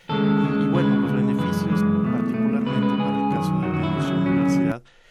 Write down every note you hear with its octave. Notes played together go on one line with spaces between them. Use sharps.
D#2 C#3 G#3 A4
D#2 C#3 G#3
C#2 C#3 G#3 B4
C#2 C#3 G#3
F#2 E3 G#3 B4
F#2 E3 G#3
C#2 B2 A3
C#2 B2 A3
C#2 C#3 G#3 B4
B4
C#2 C#3 G#3 G#4
F#2 D#3 F#3
F#2 D#3 F#3 F#4
F#4
E4
D#2 C#3 F#3
D#2 C#3 F#3 C#4